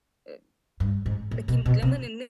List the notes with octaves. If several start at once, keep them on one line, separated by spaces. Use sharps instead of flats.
G2
G#2
A2
B2
B2
C3